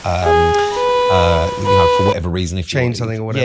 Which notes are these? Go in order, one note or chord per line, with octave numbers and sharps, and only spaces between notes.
G#4
B4
B4